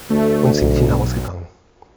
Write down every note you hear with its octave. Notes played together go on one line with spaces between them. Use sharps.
D2 A3
B1